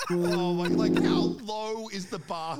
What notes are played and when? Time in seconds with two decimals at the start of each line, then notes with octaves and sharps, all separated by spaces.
0.09 F3
0.69 G#1